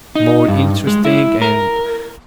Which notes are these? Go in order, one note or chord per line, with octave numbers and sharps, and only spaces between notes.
D#4
G2
G#3
E4
A#4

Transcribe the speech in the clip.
more interesting, and